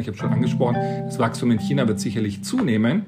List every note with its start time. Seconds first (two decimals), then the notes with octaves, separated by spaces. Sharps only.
0.20 C3 E3 A3 A#3
0.72 G4 D5 G5 A6
1.58 G3